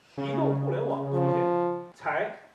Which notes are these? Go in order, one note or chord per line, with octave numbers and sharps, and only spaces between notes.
C#3
F3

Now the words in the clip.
移动互联网的出现，才